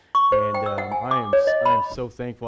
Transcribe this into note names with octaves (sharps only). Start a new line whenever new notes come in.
C#6
C5
G5
E6
F#5
G#5
D6
C#5
D#5
B5